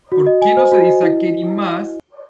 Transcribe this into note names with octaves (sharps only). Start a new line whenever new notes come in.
F#4
D#5
G#5
C5
F#4
D#5
E4